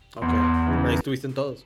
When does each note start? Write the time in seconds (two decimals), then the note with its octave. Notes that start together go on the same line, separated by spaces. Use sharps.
0.22 E2 C6
0.67 C#3 E3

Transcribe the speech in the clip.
Ok. Pero ahí estuviste en todos.